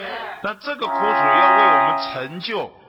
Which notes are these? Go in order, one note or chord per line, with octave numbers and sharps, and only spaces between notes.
C#4 F4 E5 G5 A#5 D#6